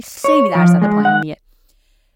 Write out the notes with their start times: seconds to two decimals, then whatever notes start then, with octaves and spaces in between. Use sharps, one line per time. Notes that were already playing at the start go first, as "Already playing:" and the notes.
0.24 C#5
0.55 F3
0.82 G#3
1.05 F#5